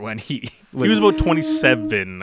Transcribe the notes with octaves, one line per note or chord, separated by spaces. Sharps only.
D#4